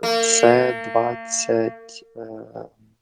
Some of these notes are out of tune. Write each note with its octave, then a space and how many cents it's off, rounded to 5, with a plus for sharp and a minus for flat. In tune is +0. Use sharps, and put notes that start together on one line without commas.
A#3 -40